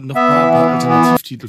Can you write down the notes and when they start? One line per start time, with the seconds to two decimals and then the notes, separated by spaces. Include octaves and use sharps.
0.15 B3 E5
0.34 E3
0.52 B3
0.71 E3
0.89 B3